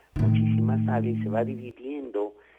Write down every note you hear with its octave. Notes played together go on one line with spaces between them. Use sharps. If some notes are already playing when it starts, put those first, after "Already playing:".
A2 D#3